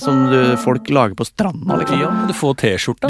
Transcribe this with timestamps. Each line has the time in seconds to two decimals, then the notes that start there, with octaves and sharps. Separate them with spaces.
0.01 C4 C#4 A4 D#5
0.22 C4
0.43 A#3
0.64 A3
1.68 F3 C4 F4 A4 C5
1.89 F#3
2.00 F#3
2.11 A3